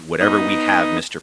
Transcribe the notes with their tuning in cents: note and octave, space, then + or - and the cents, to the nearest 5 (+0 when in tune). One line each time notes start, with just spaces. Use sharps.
B3 +0 D#4 +0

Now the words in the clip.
Whatever we have, Mr.